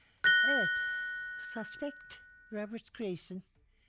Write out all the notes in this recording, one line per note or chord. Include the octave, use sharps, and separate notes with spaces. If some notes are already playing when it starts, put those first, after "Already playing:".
F#6 A#6 G7